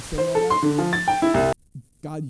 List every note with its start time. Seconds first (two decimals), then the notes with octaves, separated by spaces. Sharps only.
0.18 C5
0.35 A4
0.50 C6
0.62 D3
0.78 F3
0.93 A6
1.08 G5
1.22 E4
1.34 C2